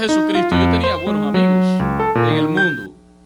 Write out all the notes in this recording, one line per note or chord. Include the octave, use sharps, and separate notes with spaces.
D#4
F4
F2
C5
G#3
F#3
C#2
A4
A#2
D#3
G6